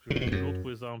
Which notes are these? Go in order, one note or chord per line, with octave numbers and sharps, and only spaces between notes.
C#3
A2
B2
E2
F#2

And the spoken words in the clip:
que j'ai toujours trouvé ça un